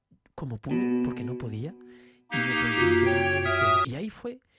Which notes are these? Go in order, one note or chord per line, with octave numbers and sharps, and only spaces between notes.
B2
A#3 D#4 G4
F#2 F4 F#4
C#5 G5
E5 D#6 F6